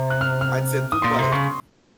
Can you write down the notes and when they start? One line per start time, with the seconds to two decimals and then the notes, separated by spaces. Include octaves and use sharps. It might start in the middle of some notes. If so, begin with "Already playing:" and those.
Already playing: C3
0.10 F#6
0.21 F6
0.41 F6
0.92 D#6
1.02 A#2 C6
1.11 A#5
1.19 C3 C6
1.32 C#3 C#6